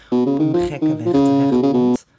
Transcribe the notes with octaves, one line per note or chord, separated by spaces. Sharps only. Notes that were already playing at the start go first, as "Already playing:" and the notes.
B2
C#3
D#3
F3
D#3
F3
C#3
B2
C#3
B2